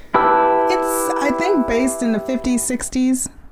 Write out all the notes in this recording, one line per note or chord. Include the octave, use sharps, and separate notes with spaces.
E4 G4 B4 A5 E6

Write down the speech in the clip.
it's I think based in the 50s, 60s